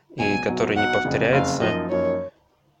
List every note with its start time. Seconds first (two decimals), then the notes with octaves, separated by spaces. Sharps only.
0.19 C#2 B2 F#3 G#5
0.48 B1 B2 F#3
0.76 B1 B2 F#3 F#5
1.05 F#1 F2 C#3
1.33 F#1 F2 C#3 F5
1.61 F#2 F3 A#3 D#4 D#5
1.90 F#2 F3 A#3 D#4 C#5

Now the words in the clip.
и который не повторяется